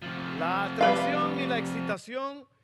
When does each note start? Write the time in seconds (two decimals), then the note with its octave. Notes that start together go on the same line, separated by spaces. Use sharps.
0.02 C3 F3
0.81 G3 B4 F5